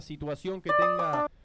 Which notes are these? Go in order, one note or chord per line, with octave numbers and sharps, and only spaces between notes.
D5
D#6
D6
D4